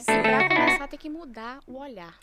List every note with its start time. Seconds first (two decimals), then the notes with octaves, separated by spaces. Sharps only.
0.08 B2 A3 D4 A4
0.24 A3 A4
0.40 F#4
0.50 F#4
0.56 B2 B3 D4 E4
0.67 F#4